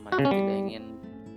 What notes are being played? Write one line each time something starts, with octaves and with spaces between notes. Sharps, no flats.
F#4
C#3
C#4
G3